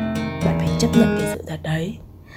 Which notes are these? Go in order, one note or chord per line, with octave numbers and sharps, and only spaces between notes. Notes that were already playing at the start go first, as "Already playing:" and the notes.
Already playing: C3 A3
D#3
E2
D#3
G#3
D#4